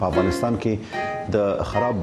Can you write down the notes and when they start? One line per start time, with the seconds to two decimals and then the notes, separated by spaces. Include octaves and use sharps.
0.13 C#4 F4 C5
0.93 G#4 D#5 G5
1.73 G#4 D#5 A#5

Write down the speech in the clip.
په افغانستان کې د خراب